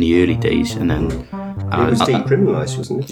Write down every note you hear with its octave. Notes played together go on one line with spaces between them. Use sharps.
F#2
A#2
A#3
A2
B1
G3
G2
A#3
C4
C3
C3